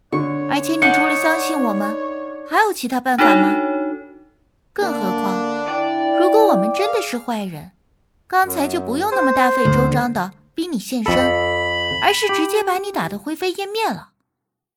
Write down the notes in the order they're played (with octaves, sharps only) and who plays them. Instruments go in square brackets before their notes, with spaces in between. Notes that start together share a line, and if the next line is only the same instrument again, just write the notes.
[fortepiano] D3 [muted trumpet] C#5 [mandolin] C#6
[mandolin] D4 D#4 F#5 [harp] C#7
[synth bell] D4 D#4 F#4 A4 C#5
[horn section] D3 D4 [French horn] A#3
[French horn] E4 [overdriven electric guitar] D5 [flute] G5
[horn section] G#4 F5
[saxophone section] F#2
C5
[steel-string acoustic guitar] D2
[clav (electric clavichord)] F2 A4 [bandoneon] B5
[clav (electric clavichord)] G4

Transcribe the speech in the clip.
而且你除了相信我们，还有其他办法吗？更何况，如果我们真的是坏人，刚才就不用那么大费周章的逼你现身，而是直接把你打得灰飞烟灭了。